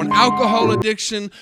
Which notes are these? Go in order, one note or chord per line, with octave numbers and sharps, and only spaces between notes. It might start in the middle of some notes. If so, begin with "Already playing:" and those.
Already playing: D3 G#3
C6
A#2 G3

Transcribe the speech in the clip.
an alcohol addiction